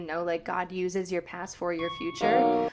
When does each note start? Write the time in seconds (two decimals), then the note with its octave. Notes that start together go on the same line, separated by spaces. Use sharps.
1.79 C#6
2.21 B1 A#3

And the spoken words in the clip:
know, like God uses your past for your future